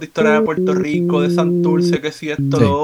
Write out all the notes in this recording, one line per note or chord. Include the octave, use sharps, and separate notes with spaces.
A3
F#3
F3
C#3